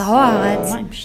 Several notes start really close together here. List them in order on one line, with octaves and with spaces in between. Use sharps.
B2 E3 G#2 D3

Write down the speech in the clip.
овоо агаад.